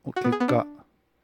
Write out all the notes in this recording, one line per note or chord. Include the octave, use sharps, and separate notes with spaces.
F#4
B3
G#4
B3
D4